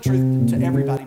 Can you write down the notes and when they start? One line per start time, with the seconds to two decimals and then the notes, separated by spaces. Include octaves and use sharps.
0.05 C3
0.39 A#2
0.56 C3
0.73 C#3